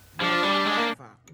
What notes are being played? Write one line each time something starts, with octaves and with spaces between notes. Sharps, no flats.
F3 D4
G3
G#3
A#3